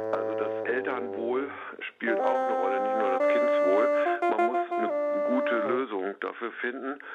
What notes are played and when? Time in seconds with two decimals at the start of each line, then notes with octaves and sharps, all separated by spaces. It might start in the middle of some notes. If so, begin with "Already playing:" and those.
Already playing: A2
0.65 G2
2.06 G3
2.20 C4
2.34 C4
3.20 D4
4.06 F4
4.22 F4
4.38 F4
4.53 F4
4.71 F4
4.90 D4
5.67 C3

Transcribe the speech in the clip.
Also das Elternwohl spielt auch eine Rolle, nicht nur das Kindswohl. Man muss eine gute Lösung dafür finden